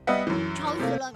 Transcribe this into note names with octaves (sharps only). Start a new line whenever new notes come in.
G3 B3 D#5 E5 F#5
F#2 E3
C3 A3 A#3